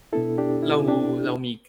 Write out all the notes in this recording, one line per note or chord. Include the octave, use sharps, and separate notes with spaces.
B2 B3 D4 E4 A4
D4 G4
E4
D4 G4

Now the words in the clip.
เราเรามี